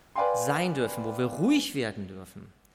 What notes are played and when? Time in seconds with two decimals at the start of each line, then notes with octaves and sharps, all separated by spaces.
0.16 B4 D5 F5 G5 G#5 C6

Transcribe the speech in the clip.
sein dürfen, wo wir ruhig werden dürfen,